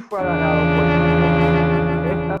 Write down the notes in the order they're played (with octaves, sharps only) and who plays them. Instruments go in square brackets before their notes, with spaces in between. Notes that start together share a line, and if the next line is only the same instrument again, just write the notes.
[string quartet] E2 C#3 F3 D4